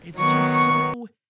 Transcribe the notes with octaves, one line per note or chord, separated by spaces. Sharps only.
D#3 F#3 B3 C#6
C#6